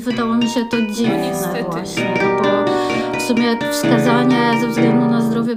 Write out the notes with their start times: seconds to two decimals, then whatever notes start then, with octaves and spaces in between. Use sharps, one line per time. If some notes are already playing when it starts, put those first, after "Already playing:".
0.10 B2 A#3 B5
0.41 A#5
0.73 B4
1.04 E3 G3 B3
1.97 B2 G3 B3 A#4
2.15 G4 A#4
2.43 D4
2.67 F#4
2.90 B2 A#3 A#4
3.13 B4
3.37 A#4
3.61 D4
3.83 C#3 E3 B3 D4
4.06 G4
4.30 A#4
4.53 A#4
4.76 C#3 E3 G3 B3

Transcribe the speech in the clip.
wydało mi się to no, dziwne no, właśnie, no bo w sumie wskazanie ze względu na zdrowie